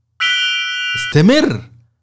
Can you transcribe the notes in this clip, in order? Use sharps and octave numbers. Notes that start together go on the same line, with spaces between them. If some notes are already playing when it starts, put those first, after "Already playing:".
E6 F#6 B6 D7 F7 G7